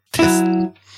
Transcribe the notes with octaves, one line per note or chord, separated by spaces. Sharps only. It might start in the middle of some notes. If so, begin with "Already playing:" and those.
F#3 E4